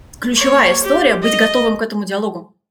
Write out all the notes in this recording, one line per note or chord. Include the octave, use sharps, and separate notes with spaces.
A#3 C#5
G4
D#5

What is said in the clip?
ключевая история– быть готовым к этому диалогу.